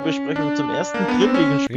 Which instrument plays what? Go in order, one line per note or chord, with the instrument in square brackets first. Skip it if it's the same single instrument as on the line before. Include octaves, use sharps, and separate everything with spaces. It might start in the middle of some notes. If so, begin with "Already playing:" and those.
Already playing: [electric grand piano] C#4
D4
A#3
B3
C4
C#4